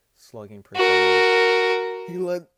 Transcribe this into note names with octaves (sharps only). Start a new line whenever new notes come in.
F#4 A#4